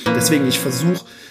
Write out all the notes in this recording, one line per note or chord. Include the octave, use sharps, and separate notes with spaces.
A#2 E3 F3 A#3 C4 C#4 B4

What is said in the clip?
Deswegen, ich versuche